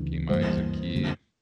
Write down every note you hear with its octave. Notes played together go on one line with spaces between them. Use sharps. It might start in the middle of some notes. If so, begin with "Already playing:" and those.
Already playing: D2 C#3 E3
G2 E3 G3 A#3 C5
D3 G3 A#3